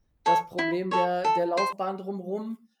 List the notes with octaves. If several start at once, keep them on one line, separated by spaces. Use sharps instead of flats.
A4 C#5
E4
A4 C#5
A4
C5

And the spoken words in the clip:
das Problem der, der Laufbahn drumherum.